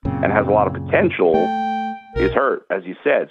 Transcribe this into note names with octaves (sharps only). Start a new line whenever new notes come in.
F#2 A#2 C#3 C4
A3 G5
B1 A#4